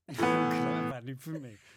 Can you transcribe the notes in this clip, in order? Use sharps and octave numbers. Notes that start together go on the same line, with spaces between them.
A2 E3 B3